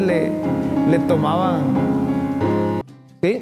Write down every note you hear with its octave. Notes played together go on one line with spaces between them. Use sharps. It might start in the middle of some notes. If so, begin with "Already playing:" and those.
Already playing: G2 F3 G#3
D#4
F2 C#3 G#3
D#4
C#4
G#2 D#3 G#3
C4
F2 C#3 G#3
C#4
G#2 F3 G#3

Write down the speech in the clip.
le, le tomaban. ¿sí?